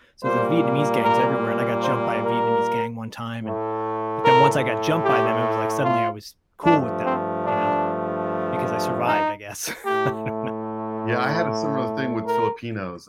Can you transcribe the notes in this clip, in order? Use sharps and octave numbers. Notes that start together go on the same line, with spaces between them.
A#2 G3 A#3 C5
A#4
C5
A#4
A2 A3
A#4
G4
F4
G2 F3 A3 D4
C4
D4
D#4
A2 A3 G4
A#4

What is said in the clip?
so there's Vietnamese gangs everywhere. And I got jumped by a Vietnamese gang one time, and but then once I got jumped by them, it was like suddenly I was cool with them, you know, because I survived. I guess. I don't know. yeah, I had a similar thing with Filipinos.